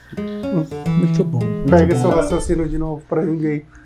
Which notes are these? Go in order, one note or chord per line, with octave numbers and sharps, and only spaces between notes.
G#3
C#4
D3
E3
G#3
F2
D3
D4
A4